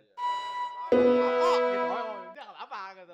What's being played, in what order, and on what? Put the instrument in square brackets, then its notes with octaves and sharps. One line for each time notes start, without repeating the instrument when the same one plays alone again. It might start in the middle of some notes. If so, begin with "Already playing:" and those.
[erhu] B5
[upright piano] B3 [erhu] E4